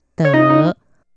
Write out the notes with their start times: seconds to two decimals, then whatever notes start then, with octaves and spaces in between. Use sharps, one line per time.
0.24 C#5
0.34 D#4 D#5
0.50 D#4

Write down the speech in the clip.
得